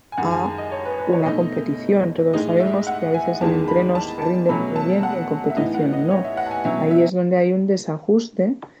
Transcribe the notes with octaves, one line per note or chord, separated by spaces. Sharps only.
G#5
F#2 D#3 G#3 F#5
G#5
A5
D#5
C#5
B4
B4
C#5
B2 A3 D#4 D#5
A2 G#3 D#4 D#5
E5
F#5
G#5
E2 D#3 G#3 A5
B5
A5
A5
B2 F#3 A3 C#4 B5
A5
F#5
E5
A2 E3 B3 D#4 D#5
F#5
D#5
C#5
E5
F#5
A5
G#5
B2 F#3 C#4 E5
E5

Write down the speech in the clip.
a una competición. Todos sabemos que a veces en entrenos se rinde muy bien y en competición no. Ahí es donde hay un desajuste